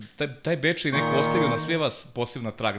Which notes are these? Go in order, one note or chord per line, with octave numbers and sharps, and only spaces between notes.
A#2 D#3 A#4 C#6 G6